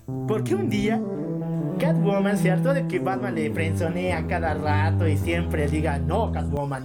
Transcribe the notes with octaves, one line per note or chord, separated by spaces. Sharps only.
C3
B2
A2
C3
A3
G3
D3
E3
E3
D3
F#3
E3
G3
E3
C3
B2
A2
G2
F#2
E2
E2
F#2
G2
E2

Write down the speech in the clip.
Porque un día Catwoman se hartó de que Batman le frenzonea cada rato y siempre diga, no Catwoman,